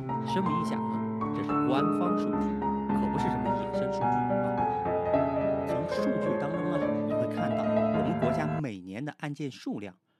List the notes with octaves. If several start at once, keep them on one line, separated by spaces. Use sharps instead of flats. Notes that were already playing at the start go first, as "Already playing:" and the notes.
Already playing: C3
A2 A#5
A#5
A2
C6
A2
A2
D3 C#6
D3 E6
G#3 D#6
G#3 D#6
C#2 A5
C#2 A#5
C#2 A5
B2 A5
G3 A#5
G3
B2 G#5
G3
F2 G#5
F2 D#5
D#5
C#3 E5
D5
G3 D#5
F3 D5
C5
G#3 C#5
C5
F3 C#5
D3 C#5
C#5
A2 D5
A2 D#5
A2 F5
E5
A2 D#5
E5
D#2 F5
D#2 E5